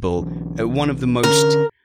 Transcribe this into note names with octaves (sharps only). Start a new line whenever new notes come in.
B1 E3
D3 C#4 A#4